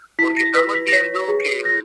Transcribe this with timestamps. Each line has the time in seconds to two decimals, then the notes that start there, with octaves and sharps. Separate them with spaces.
0.19 E4 B6
0.37 A#6
0.55 B4 B6
0.74 B6
0.88 A#6
0.92 C#5 B6
1.28 G#4
1.65 A#6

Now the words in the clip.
Porque estamos viendo que